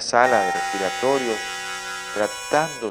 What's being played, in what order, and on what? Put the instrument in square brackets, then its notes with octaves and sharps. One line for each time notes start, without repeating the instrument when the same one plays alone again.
[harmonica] F4 A4 A#4 [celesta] G5 A#6
[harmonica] F#3 C#4 B4
B4 C#5